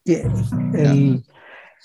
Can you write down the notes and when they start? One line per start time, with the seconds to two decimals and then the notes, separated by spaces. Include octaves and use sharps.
0.23 C2 A2 C#3 F#3
0.52 B2 D#3 F#3 B3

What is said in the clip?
El,